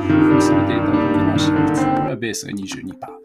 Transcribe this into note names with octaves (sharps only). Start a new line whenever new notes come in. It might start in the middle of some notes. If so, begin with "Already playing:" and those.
Already playing: G2 C4 D4 D#4 F4 G4
D#3
G3
G2
D#3
G3 A#3 D4
G2
D#3
D3
C4